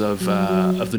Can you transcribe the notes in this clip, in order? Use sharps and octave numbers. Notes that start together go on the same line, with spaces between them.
F#3
F#3